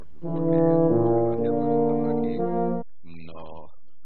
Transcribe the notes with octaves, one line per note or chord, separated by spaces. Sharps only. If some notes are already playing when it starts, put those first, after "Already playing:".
D3 E3
A#2
D3 A#3
F3 A#3